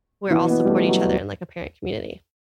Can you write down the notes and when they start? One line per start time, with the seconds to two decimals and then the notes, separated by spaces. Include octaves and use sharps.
0.30 B2 E3
0.50 B3
0.65 G3
0.69 A3
0.89 F#3